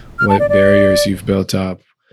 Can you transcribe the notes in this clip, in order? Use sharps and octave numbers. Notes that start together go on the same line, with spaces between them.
F6
A5
D5
D5